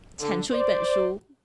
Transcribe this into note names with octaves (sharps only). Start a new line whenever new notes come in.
D3
C5 D5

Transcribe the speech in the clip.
产出一本书